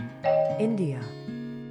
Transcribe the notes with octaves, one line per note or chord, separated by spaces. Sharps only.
C#5 D#5 G5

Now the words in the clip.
India